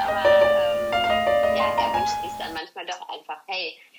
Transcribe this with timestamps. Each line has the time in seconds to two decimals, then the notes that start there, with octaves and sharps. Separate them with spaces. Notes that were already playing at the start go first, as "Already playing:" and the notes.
Already playing: G5
0.08 D#5
0.25 D5
0.42 D5
0.92 F5
1.04 F5
1.10 D#5
1.27 D5
1.43 D#5
1.60 C6
1.78 A#5
1.94 G#5